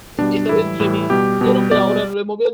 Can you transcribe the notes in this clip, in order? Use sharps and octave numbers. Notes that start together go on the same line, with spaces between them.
B2 G3 D4
A2 E3 G3 E4
A2 E3 G3
B2 G3 G4
B2 G3
B2 G3 D5